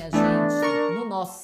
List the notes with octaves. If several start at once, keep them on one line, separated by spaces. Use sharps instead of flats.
E3 A3 B3 D4
A#4 C#6